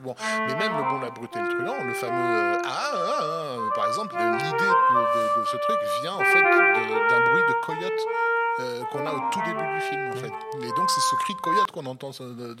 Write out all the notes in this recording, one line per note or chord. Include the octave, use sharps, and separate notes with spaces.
A3
A3
A#3
C4
F4
G4
F4
D5
C5
D5
D5
F4
G4
A#4
C5
C5
D5
D5
G4
G4
F4
G4
A4
A#4
A4
A#4
A4
D4
C4
A#3
A3
G4
A4
C5
C5